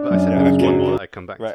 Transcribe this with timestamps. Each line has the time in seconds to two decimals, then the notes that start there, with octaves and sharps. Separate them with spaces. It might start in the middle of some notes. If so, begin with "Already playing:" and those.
Already playing: D4
0.11 F#2
0.36 C#3
0.60 F#3